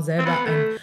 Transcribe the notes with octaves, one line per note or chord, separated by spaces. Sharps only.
C4
B3
A3